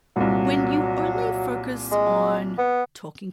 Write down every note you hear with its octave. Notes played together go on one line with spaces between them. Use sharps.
C2 A#2 F#3
G#3
B3